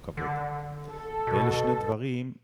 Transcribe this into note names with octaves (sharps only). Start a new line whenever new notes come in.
D3
A4
B2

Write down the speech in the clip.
כבוד. ואלה שני דברים